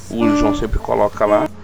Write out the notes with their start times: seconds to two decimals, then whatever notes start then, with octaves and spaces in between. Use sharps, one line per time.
0.21 D4
1.26 D#4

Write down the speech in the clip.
O João sempre coloca lá.